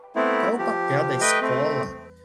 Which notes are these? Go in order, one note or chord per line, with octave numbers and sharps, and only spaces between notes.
A3 B3 C4 E4
F3 G4
A3 B4 D#5 G5
A3 C4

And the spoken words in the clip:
Qual é o papel da escola